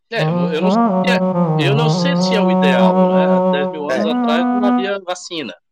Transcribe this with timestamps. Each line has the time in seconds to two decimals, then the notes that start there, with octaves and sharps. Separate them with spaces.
0.18 D#3
0.32 F3
0.61 F#3
0.75 A#3
0.90 F#3
1.04 F#3
1.19 F#3
1.34 F3
1.49 D#3
1.63 C#3
1.78 D#3
1.94 F#3
1.99 F3
2.21 F#3
3.95 G#3
4.10 B3
4.24 A#3
4.39 B3
4.61 B3